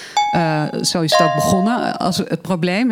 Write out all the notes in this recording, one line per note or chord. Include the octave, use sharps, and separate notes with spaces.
G#5
D#5 F5 C6